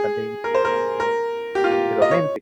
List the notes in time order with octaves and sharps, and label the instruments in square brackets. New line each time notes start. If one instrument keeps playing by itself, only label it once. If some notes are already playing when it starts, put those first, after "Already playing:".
Already playing: [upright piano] G#4
A#4
C5
A#4
A#4
G4
F4
G4
D#5
C#5